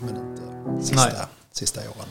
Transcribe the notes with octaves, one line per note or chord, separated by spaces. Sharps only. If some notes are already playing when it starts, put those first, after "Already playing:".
Already playing: E2 B2
C3 E3 G3